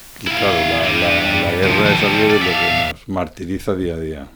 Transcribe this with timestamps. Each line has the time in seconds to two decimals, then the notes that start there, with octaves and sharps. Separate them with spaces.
0.27 E4 F5
0.84 G3 D4
1.63 D2 F3
1.86 G3 A4
2.30 D5
2.42 E5 F5